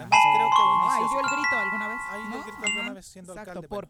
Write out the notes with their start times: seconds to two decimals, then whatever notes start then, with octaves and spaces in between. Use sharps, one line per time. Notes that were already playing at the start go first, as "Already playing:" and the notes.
0.12 G#5 A5 B5 C7 E7 F#7
0.52 C6 C#6
1.24 F6 E7
1.44 B6
2.64 C7 F7